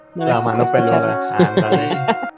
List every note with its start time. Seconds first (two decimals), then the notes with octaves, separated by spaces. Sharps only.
0.19 F#4
0.49 F#4
0.76 C#4
1.05 F#4
1.35 C5
1.64 F#4
1.93 F5